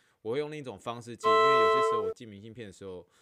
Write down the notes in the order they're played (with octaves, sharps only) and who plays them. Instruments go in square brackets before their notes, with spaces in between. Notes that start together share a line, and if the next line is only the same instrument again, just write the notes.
[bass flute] A4 [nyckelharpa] E5 [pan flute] C6